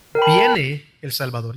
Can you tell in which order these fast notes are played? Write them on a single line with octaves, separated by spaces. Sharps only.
A#4 G5 B5 A5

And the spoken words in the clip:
viene el Salvador.